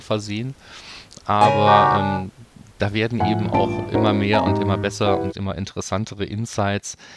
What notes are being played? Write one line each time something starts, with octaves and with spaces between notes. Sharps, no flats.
C#3 A#4 G#5
D#4 F#4 G4
D4
A2 F3 F#5 G#5
A1 G2 F4 A5 D7
C#4 D#4 E4 F#4 A#4 C5
C4 E5 G#5 A#5
G#2 D#4 G4
E4 G4 B4 F#5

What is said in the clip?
versehen. Aber ähm, da werden eben auch immer mehr und immer besser und immer interessantere Insights